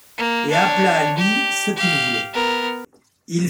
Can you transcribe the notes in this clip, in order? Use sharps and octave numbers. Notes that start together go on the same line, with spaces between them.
A#3
D4 C#5
G4
G4 F5
B3 A#4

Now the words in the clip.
et appela à lui ceux qu'il voulait. Ils